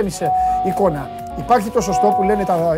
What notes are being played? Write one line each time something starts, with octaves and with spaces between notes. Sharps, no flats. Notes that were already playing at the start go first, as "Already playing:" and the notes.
F#3
A#2
F5
C#4
B4
F#4
G3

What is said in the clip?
εμείς εικόνα. Υπάρχει το σωστό που λένε τα